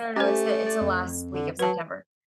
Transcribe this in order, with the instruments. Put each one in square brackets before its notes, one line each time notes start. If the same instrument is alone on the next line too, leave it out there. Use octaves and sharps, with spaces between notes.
[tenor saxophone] A3 [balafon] C#4 C5 [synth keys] G4 G#5
[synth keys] D5
F2
[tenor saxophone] D3
[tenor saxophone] F#3 [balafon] B4 A5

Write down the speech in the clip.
no, no. It's the it's the last week of September.